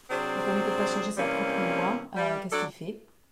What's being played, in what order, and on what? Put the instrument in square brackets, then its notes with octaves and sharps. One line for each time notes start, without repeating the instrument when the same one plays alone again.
[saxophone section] C3 F#3 C4 D4 G#4 C5
C3 E3 G3 A#3 C4 C#4
G3
F#3 D4 A4 D5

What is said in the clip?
Et comme il ne peut pas changer sa propre loi, euh, qu'est-ce qu'il fait?